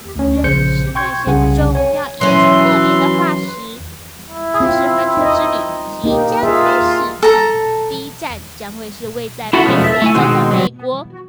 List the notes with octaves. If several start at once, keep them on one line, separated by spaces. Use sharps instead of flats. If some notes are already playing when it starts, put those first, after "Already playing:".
D2 C#4
A#1 C#3 C5 G6 C#7
G5 C6 C#6 G6 G#6
C2 C#3 F#5 G#5
C#5 G#5
E3 F#3 C#4 C6
E4
C4 F4
D#4 D#5
A#3 D#4 G4
F4 G#4 E5
A4 A#5
E4 F#4 A4 E5 F#5
B2 F3 G#3 A3 B3 C#4
A4 E5
A3 E4 G#5
B2 D#3 G#3 C4 F#4
F#3 G3